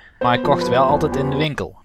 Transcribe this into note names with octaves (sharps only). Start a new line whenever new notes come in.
B3 C5
F3
C5
F3 B4
C5
E2
B3 G4